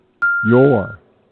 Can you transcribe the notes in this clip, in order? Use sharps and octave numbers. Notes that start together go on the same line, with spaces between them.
F6